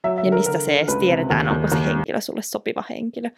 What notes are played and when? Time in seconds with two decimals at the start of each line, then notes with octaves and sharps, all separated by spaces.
0.04 F#3 E5
0.18 E5
0.24 D3
0.32 A#4
0.46 D3 A#4
0.66 D3
0.88 C#2 B4
1.09 C3
1.30 D#2
1.51 D#2
1.72 D#2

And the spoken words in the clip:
Ja mistä se edes tiedetään, onko se henkilö sulle sopiva henkilö.